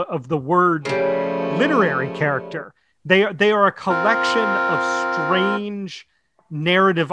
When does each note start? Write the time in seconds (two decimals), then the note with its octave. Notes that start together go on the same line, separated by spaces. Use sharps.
0.85 C#3 F3 G3 A3 C#4
3.89 C4 F4 A#4